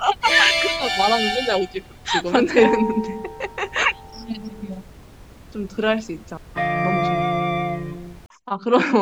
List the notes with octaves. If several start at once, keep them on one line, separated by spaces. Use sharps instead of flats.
E4 D5 D6 G#6 C7 C#7
F#5 G5 F6 A6
A4 G5 A#5
D3 F3 D#5 F5 D6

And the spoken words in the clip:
그러다 말하면 맨날 오디오 겹치고 맨날 이랬는데 오늘. 좀 덜 할 수 있잖아. 너무 좋네. 아, 그럼